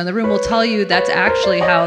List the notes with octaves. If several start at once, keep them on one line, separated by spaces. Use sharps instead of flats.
B4 C#5
B4 C#5
A#4 C5
C5 D5
C#5 D#5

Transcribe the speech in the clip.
in the room will tell you that's actually how